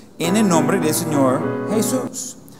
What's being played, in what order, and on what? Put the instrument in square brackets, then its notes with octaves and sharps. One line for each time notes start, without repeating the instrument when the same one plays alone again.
[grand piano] B2 G3 B3 E4 G#4
B2 G3 B3 E4 G#4
A#2 G3 A#3 E4
A#2 G3 A#3 E4
B2 G#3 C#4 G#4 B4
B2 G#3 C#4 G#4 B4